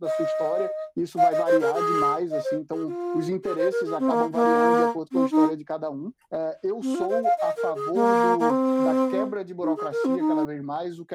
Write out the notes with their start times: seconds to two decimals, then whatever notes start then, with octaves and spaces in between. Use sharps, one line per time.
0.05 D#5
1.17 F5
1.32 D#5
1.46 C5
1.60 A#4
1.74 G#4
2.30 D#5
2.44 C5
2.72 G#4
2.87 F4
3.43 G#4
3.57 C5
3.71 A#4
3.85 G#4
3.99 C4
4.10 A#3
4.34 A#3
5.12 C4
5.31 D#4
6.81 C4
6.94 F4
7.09 C5
7.23 F5
7.38 D#5
7.56 A#4
7.75 G#4
7.94 A#3
8.39 A#3
8.49 C4
9.62 D#4
9.76 G#4
9.91 A#4
10.04 C4
10.19 D#4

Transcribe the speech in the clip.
da sua história, isso vai variar demais, assim, então os interesses acabam variando de acordo com a história de cada um. É, eu sou a favor do, da quebra de burocracia cada vez mais, o que